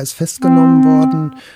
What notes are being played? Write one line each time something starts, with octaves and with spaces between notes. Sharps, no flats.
C4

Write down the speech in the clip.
ist festgenommen worden.